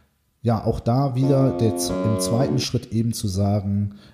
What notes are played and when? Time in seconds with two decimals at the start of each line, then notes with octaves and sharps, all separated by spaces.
1.22 F2
1.88 F#2
2.39 D2